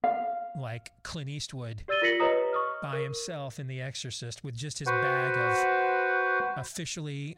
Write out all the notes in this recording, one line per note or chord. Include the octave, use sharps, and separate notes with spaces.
F5
G4 D5 E6 A6 D#7 G7
F4 A#4 A#6 B6 C#7 F#7
G4 B4 C#5 D#5 A#5 D#6
C#6 D#6 F6
A#4
F#4 B4 C5 F#5